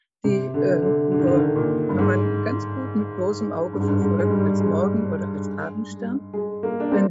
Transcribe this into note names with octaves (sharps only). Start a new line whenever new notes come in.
C3
D3
D3
D3
D#3
D3
D#3
D3
A#2
G2
G#2
G2
G#2
G2
G#2
G#3
G3
G#3
G#3
A#3
D4
C4